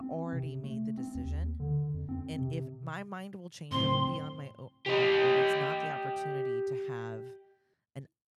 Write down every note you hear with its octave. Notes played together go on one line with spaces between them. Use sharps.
C4
C3
A3
C4
D#2
D3
F2
C4
C3
A2 C#3 F#3 C4 C6
G4 D#5